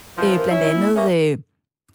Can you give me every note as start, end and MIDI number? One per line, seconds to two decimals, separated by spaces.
0.17 0.45 48
0.17 0.45 52
0.17 0.45 53
0.37 0.48 70
0.51 0.90 54
0.51 0.90 61
0.51 0.90 64
0.51 0.70 73
0.75 0.91 58
0.95 1.06 58
0.95 1.06 59
0.95 1.06 61
0.95 1.05 76